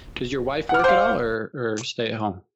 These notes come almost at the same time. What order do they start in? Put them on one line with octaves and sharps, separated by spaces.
F#5 F6 D6 C5 F5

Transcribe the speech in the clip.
Does your wife work at all or, or stay at home?